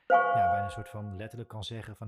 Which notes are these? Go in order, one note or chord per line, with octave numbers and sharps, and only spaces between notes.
C5 F5 G#5 C#6